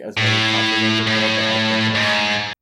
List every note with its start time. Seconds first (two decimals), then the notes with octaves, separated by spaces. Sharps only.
0.17 A2
1.07 A2
1.95 G#2